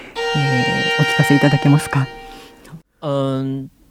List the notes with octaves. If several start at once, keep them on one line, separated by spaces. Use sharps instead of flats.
A#4 G5